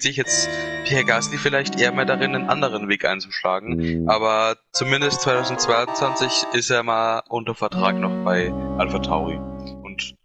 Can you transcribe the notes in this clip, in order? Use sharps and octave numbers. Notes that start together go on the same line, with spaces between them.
D#2 E4 F4 D5 A#6
D3 G#3 D6
F#3 G3 C#4 D#4 F#4
E2
C5 F5
F#4 C5 F#5 A5 C#6
C4 D#4 E4 C#5 E5 F5
B3 F4 G#4 A#4 C#5
D#4 E4 G4 A5 A#5
F#3 A#3
C2 C#4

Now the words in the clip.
sich jetzt Pierre Gasly vielleicht eher mehr darin, einen anderen Weg einzuschlagen. Aber zumindest 2022 ist er mal unter Vertrag noch bei Alpha Tauri. Und